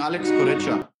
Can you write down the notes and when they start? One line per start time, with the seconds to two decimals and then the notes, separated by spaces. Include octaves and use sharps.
0.15 G3 D#4 F#4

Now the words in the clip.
Alex Correccia.